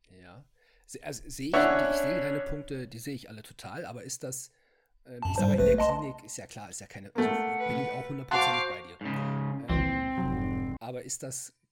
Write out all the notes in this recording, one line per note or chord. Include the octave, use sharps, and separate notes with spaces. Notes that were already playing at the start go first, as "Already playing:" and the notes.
C#4 D4 E4 C#5 E5 F#5
F#2 A5
G#2 G3 C5
A#1 A3 B4
D#5 A5 C6
A3 A#3 F#5
B4
F#4 C5 F5 F#5 A5 C6 D6
G#2 C#3
G#1 C#2 E3 C4
F1 G#2 F#3